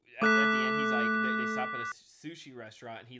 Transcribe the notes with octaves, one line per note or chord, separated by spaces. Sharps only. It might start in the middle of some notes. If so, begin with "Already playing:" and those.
A3 A4 D6 F#6 B6